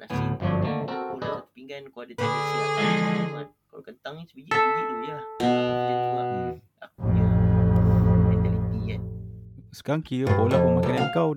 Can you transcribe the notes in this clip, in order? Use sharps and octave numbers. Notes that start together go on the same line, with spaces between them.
D2 A2 B3 G#5
G1 F#2 F3 D4 C#5
D3 D#3 A3 A#3
C4 F#4 A4 A#4
D4 G#4 A4 B4 D#5
D3 G#4 B4
E3 F3 G#3
A4 E5
B2
A1 F2
G2
F2
B1
F5